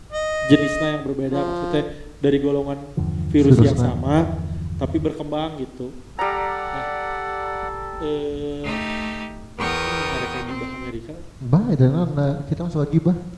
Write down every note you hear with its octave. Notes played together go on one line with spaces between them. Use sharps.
D#5
F3
E2 G2 D3 F3
G3 A4 D5 F#5 A#5
A3 D#4 G4
E2 B3 A#4 G5 C#6 D#6
C4